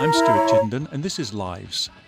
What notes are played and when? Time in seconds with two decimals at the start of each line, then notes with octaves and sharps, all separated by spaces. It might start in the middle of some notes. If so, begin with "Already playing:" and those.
Already playing: A#4 A#5
0.12 E4
0.32 C#5